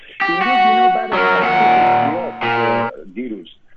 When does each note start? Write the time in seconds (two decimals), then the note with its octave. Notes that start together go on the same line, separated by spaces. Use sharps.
0.22 G4
0.42 F#4
1.14 F#3 A#4
1.42 A#2 F#5
2.43 A#2